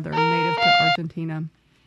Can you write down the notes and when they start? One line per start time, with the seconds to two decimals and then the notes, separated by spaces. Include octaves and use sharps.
0.13 A#4
0.59 F5